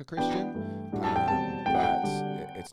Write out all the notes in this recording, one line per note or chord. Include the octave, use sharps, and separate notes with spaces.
E3 B3 D4 F#4 G5
G2 E3 A3 E4
A2 G3 D4 F#4
A5
G5
E2 B2 G3 C4 F#4 A5
E3 A3 C4 F#4 G5
F#5
G5
D3 G3 D4 F#4